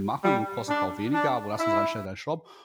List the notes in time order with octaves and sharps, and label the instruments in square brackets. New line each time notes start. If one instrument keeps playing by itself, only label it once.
[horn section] G3
D4
D4
E4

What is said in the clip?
machen und kostet auch weniger, aber lass uns rein schnell deinen Shop.